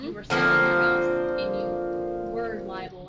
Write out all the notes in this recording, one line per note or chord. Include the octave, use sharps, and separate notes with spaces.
D3 F3 A#3 C4